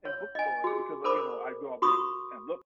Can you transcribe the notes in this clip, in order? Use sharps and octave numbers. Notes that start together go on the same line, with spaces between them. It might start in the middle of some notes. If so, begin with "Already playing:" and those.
C#5
D#5 G#5
F#4 G#4
A4 A#4 C5 D5 B5 D6
F#4 B5 C#6 D#6